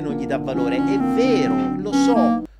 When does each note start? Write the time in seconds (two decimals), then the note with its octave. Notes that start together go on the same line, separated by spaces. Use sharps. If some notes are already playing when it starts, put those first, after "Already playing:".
Already playing: D3 F3
0.09 A#3
0.32 D3
0.54 F3 C#4
0.78 D3 C#4
1.00 A#3 C4
1.23 D3
1.46 F#3
1.69 D3
1.91 B3 C#4
2.15 A#3 D#4